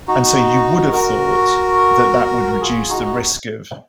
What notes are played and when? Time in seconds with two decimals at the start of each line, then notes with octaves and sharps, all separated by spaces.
0.08 D#4 F#4
0.92 F#4 A#4
2.52 A#4
2.61 F4 G#4
2.89 D#4 F#4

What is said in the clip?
and so you would have thought that that would reduce the risk of